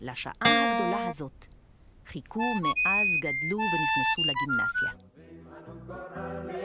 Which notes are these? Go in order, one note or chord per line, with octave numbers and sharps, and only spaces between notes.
A#3
A5
C#6
D#7
C7
A5
F7
B5
F6
F#6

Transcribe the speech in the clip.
לשעה הגדולה הזאת חיכו מאז גדלו ונכנסו לגימנסיה.